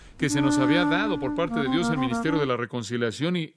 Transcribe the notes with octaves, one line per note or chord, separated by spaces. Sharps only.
C4
D4
A#3
C4
A#3
C4
A#3
D4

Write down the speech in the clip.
que se nos había dado por parte de Dios el ministerio de la reconciliación y